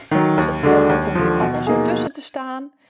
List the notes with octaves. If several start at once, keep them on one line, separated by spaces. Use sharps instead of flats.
D#3 F#3
D#2
D3 G#3 D4 F#4
D#2
D3 F3
B2
A#3 D#4 G#4